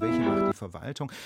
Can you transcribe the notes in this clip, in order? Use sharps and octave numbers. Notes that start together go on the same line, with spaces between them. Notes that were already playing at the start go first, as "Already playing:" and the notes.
Already playing: E4 E5
E2
G3